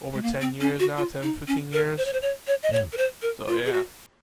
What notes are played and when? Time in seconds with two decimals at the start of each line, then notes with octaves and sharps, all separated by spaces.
0.13 G#3
0.23 A#3
0.41 C4
0.60 C#4
0.79 F#4
0.97 F4
1.23 D#4
1.48 C#4
1.73 A#4
1.98 C5
2.05 C#5
2.13 C5
2.22 C#5
2.47 C#5
2.63 D#5
2.73 C#5
2.93 A#4
2.97 C5
3.22 A#4
3.48 F4
3.66 G#4
3.72 F#4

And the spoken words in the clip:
over ten years now, 10, 15 years. Damn. So yeah,